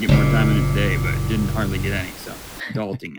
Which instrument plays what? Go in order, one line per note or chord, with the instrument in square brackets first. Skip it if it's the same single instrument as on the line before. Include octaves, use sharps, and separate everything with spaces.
[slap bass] F#1 A#2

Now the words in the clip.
get more time in it today, but didn't hardly get any. So adulting